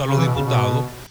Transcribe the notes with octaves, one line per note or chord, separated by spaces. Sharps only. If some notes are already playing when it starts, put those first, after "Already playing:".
C#3
E3
B2
C#3
B2